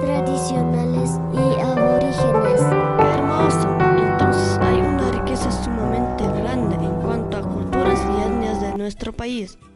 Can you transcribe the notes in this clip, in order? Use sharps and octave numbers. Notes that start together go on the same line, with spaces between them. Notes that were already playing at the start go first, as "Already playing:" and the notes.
Already playing: E2 C5
F#3
E2
C3
D2 C5
F#3 D5
D2 C5
A4
B4
D3
G4
G1 A4
E3 G4
G1 F#4
G2 F#4
B1 F#4
G3
B1
B2
G1 A4
E3
G3
F#2
F#4
C2 G4
G3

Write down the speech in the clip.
tradicionales y aborígenes. ¡Qué hermoso! Entonces hay una riqueza sumamente grande en cuanto a culturas y etnias de nuestro país.